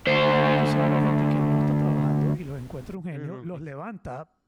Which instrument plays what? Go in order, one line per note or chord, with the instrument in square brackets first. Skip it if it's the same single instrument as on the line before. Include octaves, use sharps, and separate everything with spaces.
[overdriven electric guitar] D2 C5